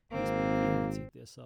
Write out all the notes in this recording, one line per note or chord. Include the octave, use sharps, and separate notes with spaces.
G#1 A#3 C4